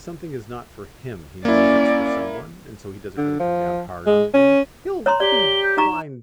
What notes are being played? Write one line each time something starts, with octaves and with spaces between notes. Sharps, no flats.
A#3 C#4 E4 D5
D3
F3
G#3
C#4
C#5 A#5 C6
G4 D5 G7
G6
D#4 A#5 C#6 E7